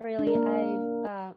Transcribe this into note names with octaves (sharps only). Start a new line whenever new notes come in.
D4
A#4
A#3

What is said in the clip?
really. I uh,